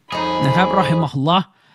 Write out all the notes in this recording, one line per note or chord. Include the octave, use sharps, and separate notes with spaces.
F2 D#4 G#4 B5